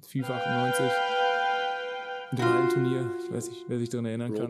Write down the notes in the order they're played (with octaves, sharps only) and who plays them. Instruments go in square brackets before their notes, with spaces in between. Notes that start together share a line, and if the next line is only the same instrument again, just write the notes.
[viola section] B4 F5 G5
[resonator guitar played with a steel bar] F4 F#4